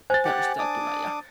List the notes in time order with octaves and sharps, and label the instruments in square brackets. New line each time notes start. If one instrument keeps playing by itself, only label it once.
[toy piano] C5 [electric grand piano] G#5 A6
[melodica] G4 F#5
D4 D6 D#6